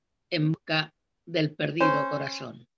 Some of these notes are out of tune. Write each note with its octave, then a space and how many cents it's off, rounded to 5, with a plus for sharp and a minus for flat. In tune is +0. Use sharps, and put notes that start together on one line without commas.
C#4 -25 C5 -20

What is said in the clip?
en busca del perdido corazón.